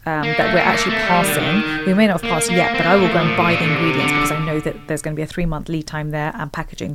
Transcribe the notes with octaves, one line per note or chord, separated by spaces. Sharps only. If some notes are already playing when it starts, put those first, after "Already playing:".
A#3
A3
A#3
A3
A#3
A3
G3
D#3
D3
D#3
A#3
A#3
C4
A#3
A3
F3
A#2
A2
A#2
D3
C3
D3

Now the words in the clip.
um, that we're actually passing. We may not have passed yet, but I will go and buy the ingredients because I know that there's going to be a three month lead time there and packaging